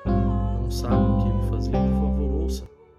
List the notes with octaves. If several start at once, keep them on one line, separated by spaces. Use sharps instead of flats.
A#1 G#2 G3 C4 F4
A#1 G#2 G3 C4 F4
C2 C3 G3 C4 G4